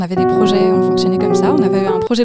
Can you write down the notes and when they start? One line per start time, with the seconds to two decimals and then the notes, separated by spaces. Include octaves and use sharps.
0.17 B2 F#4
0.32 F#3 F#4
0.45 F#3
0.54 F#4
0.60 F#3
0.74 B2
0.88 F#3
1.02 F#3
1.17 B2 G#4
1.30 F#3 G4
1.44 B2 G4
1.59 F#3 G4
1.73 F#3 G4
1.87 F#3 A4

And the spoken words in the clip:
avait des projets, on fonctionnait comme ça. On avait un projet